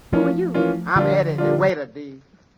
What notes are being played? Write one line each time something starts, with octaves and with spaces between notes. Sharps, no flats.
E3 F3 A3 A#3 C#4 F4
E3 A#3 C#4 F4
A#2 D3 F3 G3 D4 F4
A#2 G3 D4 F4